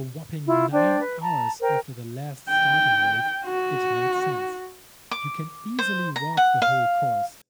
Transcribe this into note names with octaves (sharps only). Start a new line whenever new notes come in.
E4 F4
D4 C5 D5 G5
B4
A5 A#5
A#4 C5 G5
G5
F#4
D6
C5
A#5
F#5
F5